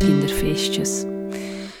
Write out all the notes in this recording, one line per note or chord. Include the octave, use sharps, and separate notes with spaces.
G3 E4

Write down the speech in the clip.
kinderfeestjes.